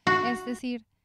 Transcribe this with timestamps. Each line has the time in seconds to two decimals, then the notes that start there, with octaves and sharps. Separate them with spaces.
0.07 F#4